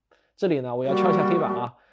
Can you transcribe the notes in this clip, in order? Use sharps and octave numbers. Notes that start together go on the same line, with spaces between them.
G3 A#3 F#4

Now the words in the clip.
这里呢我要敲一下黑板啊，